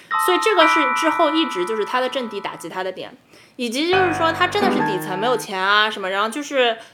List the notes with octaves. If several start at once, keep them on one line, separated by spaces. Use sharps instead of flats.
A5 C6 D#6 E6 A#6
B5 D6 E6 F#6 B6 D7
G1 F#5 F#6 D#7
G3 G#3 B3 D4 G4
D#3 A5 G#6